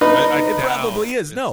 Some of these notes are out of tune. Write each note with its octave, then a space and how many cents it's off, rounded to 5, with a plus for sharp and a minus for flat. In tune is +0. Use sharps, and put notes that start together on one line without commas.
D#4 -15 B4 +0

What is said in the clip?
I, I It probably is, no.